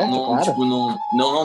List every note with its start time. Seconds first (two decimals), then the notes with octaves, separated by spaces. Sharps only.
0.01 G5
0.26 G#5
0.99 A5
1.08 G#5
1.17 A5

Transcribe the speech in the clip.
é, não, claro. tipo, não, não, não,